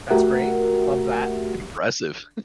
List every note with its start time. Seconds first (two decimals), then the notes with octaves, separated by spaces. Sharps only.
0.10 A3 F#4 G4 A#4 E5 F#5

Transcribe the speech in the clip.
That's great. Love that. Impressive.